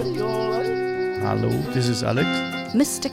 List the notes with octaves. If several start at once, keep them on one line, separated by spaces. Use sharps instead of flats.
F#4
B3
C4 F5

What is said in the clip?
Hello, this is Alex. Mr.